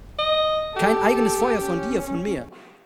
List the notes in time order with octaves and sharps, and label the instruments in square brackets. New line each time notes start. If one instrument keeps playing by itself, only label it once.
[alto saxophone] D#5
[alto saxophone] G4 [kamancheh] A4
[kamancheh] C#4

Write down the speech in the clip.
Kein eigenes Feuer von dir, von mir,